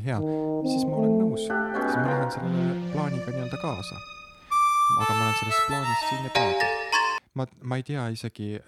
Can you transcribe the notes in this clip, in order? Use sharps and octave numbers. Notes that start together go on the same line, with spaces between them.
D#3
C4
A3
G4 A4 F#5
B2 G#3 C#4 G5
D#4 A#4 B4
F3 G5 A#5
F3
D5
D#6
D6
A4
E5
A5
A#5
D#4
G4 D5 F5 G#5 A#5 A#6
A4 A6 A#6
A#5 C6 C#6 G#6 A6 E7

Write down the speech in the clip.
hea, siis ma olen nõus, siis ma lähen sellele plaaniga nii-öelda kaasa. aga ma olen selles plaanis siin ja praegu ma, ma ei tea isegi,